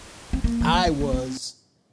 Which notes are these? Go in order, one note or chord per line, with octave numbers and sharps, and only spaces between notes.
C4
A#3
F3
F#3
A3
A#3
C4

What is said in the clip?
I was